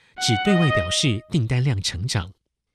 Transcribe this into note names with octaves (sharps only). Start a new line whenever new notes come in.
F#5
D#5